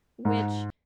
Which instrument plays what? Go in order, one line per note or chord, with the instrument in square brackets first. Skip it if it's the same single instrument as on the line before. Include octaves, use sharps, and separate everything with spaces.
[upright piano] G#2